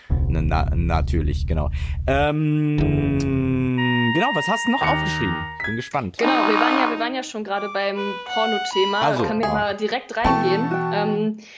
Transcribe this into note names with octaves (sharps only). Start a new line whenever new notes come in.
D#1 C2
F#1 E2
A#5
D#2 C#7
G#6 B6
A#1 D#4
D6
B4
F#5
B5
E3 F3
G#4
B2 E3 A3 A4 G5 A5 C#6
F#4 G5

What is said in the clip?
Na, natürlich, genau. Ähm, genau, was hast du noch aufgeschrieben? Ich bin gespannt. Genau, wir waren ja, wir waren ja schon gerade beim Porno-Thema. Also, können wir oh. mal direkt reingehen. Ähm,